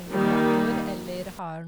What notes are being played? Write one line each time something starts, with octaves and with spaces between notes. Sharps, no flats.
D#3 G3 A#3 D#4